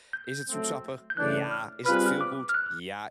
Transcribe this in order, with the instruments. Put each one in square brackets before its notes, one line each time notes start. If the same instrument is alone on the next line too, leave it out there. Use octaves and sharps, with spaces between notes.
[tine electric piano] G6
[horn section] F#3 A3 C4
[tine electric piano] G6
[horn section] C#3 E3 A3 D4 [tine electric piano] F#6
[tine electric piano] F6
[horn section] G3 C4 F4 G#4 B4 [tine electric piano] F6
[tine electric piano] F#6
F6
D6
F6
F#6